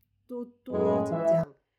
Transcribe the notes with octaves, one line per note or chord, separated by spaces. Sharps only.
F#2 A2 G#3
E3 E5